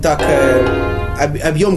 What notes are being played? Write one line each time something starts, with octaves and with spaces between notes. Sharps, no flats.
B2 D#3 C#4 F4 G4 C5 E5
G#4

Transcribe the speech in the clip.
так, э, объем